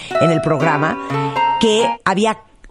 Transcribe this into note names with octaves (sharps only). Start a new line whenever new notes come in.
F#4 E5
C#4 G4 B4
C#3 A4
C5 A#5
A#3 G#5 A#5